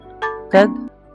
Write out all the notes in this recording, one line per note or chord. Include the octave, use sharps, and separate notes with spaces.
A4 A5 B5 D6 A6
A#3 C4 D4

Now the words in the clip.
कद,